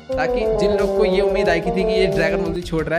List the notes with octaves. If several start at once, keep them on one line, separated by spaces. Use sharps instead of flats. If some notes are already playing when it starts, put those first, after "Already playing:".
C4
B3
A3
G#3
G3
G3
F#3
G3
G#3
A#3
A3
G3
G3